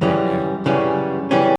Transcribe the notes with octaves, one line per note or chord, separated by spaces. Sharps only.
F#2 C#3 E3 G3 C#4
F#2 C#3 E3 G3 C#4
C#3 E3 G3 C#4